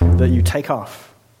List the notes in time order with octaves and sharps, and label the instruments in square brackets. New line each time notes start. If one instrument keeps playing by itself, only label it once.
[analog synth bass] F2